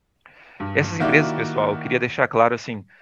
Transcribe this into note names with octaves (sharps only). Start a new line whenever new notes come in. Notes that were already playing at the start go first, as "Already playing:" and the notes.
G2
D#3 A#3 E4 F#4 G4 D5